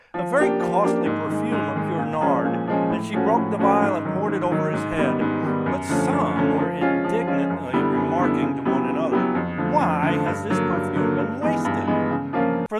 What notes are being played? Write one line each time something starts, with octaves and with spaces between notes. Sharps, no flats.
F3
A#3 D4 G4
F3
A#3 D4 G4
G#2
D#3 G#3
G#2
D#3 G#3
A#2
F3 G#3 C#4
A#2
F3 G#3 C#4
A2
F3 A3 C#4 F#4
A2
F3 A3 C#4 F#4
G#2
D#3 F#3
G#2
D#3 F#3
G#2
D#3 G3 B3
G#2
D#3 G3 B3
F#2
D3 F3 A3 C#4
F#2
D3 F3 A3 C#4
F3
G#3 C#4 F4
F3
G#3 C#4 F4
F#2
D3 G3 B3 E4
F#2
D3 G3 B3 E4
C#3
F#3 B3 E4 G4
C#3
F#3 B3 E4 G4
F2
D3 F3 A3
F2
D3 F3 A3
G2
D3 F#3 A#3
G2
D3 F#3 A#3
G2
E3 G#3 B3 D#4
G2
E3 G#3 B3 D#4
C#3
F3 A#3 C#4 F4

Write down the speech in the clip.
a very costly perfume of pure nard, and she broke the vial and poured it over his head. But some were indignantly remarking to one another, Why has this perfume been wasted? For